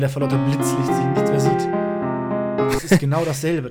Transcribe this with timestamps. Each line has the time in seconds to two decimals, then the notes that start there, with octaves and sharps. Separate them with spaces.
0.21 C4
0.31 C3 C#4
0.59 C3 F4
0.88 F3 G4
1.16 G#3 G#4
1.45 F3 G4
1.73 G#3
2.02 C3
2.31 G#3
2.58 C3 G#4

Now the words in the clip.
der vor lauter Blitzlicht sich nichts mehr sieht. Das ist genau dasselbe.